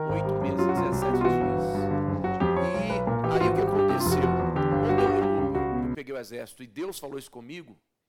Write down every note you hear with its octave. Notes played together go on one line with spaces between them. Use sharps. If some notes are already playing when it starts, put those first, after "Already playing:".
Already playing: D#3 A#4
G#1
G3
F#2
F#3 F4
F#4
C2 F4
C2
G4
B2
F#4
F4
E3 F#4
G1
G1
G2
D3
F#1
F#3 F#4
F2 G4
F3 C#5
B1
B1 B4
A#2 A#4
E3 G4
F#4
G#1 F4 F#4
G3 F#4
G4
G2
G4
C3 G4
F4
F1
F#4
F3 F#4
E2
D3 G4
G1
G3 F#4
G4
G2 F#4
G3 G4
C#2
C#2 F#4
B2